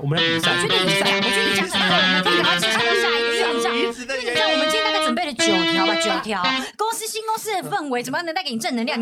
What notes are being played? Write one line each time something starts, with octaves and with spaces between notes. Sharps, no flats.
E3
F3
F#3
G3
G3
G3
G3
F#3
F3
F#3
F3
F3
A3
A#3
D#4
E4
C4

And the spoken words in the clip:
我们来比赛，我觉得已经讲，我觉得已经讲很多，我们可以赶快进行到下一个，因为你知道，因为你知道，我们今天大概准备了九条吧， 九条公司新公司的氛围怎么样能带给你正能量？